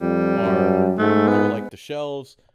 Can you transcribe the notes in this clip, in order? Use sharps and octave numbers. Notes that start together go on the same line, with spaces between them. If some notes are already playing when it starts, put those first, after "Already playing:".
Already playing: F2 G3
F#2
G#2 A3
B3